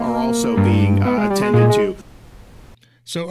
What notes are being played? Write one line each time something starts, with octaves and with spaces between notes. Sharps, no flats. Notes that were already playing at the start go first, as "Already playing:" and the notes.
Already playing: A#3
G2
B3
G#3
G3
G#3
A#2 G#3
G#3